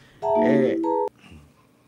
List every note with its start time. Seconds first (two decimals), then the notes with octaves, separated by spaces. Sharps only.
0.22 G#4 E5 F#5 A5 A#5
0.35 A#3 D#4 F#4
0.49 G4
0.65 E4
0.83 G#4 B4 A5 A#5